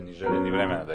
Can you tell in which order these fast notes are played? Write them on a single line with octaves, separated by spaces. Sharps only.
B3 A#4 F#3 C#4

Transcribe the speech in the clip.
ni želje, ni vremena da